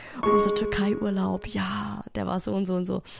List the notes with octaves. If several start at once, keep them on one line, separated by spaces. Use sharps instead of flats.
G#3 C#6